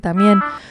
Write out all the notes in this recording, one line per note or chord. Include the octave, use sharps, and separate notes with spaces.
E4
D4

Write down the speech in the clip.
también